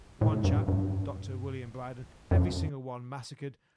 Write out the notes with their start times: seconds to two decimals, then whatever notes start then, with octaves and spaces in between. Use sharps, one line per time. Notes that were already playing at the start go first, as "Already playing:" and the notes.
0.21 A2
0.44 G2
0.68 G2
2.31 F#2